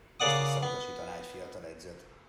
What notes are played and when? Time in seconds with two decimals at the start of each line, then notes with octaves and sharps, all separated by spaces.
0.20 C#3 A#3 D5 F#5 D#6
0.63 B3